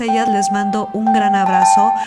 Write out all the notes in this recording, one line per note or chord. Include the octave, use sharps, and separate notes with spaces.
G5
G5
A5
G5
A5